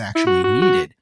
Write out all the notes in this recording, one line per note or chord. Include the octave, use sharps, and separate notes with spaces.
E4
F#4
F#4
F#4